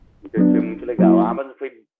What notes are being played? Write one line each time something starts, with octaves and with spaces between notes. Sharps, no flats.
F#3 B3 D4
F#3 A#3 E4